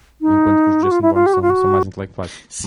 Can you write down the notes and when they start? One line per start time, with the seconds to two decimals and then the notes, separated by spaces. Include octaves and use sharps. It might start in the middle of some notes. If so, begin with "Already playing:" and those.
0.21 D#4
0.83 F#4
0.91 F4
1.02 E4
1.14 F4
1.26 G4
1.34 F#4
1.42 F4
1.50 F#4